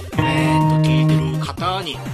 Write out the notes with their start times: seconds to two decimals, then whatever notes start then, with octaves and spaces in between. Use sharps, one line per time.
0.19 D#3 A#5